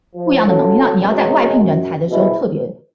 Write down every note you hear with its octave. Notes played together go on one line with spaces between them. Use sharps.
F3
F#3 C#4 F4 A4
F#2 B2 F#3 G#3
F#2
G#2 B2 G3 G#3 E4